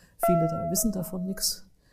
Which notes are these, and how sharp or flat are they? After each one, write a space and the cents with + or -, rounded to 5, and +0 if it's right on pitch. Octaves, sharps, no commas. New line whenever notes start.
E5 +45
E5 -45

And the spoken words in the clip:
Viele da wissen davon nichts.